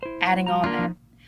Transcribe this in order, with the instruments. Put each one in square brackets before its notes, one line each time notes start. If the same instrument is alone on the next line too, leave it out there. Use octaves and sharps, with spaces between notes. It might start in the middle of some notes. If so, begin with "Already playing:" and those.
[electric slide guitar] E4 C5
G3 F#4 A#5
[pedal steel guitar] A#3 D4 F4
[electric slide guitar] F3 D#4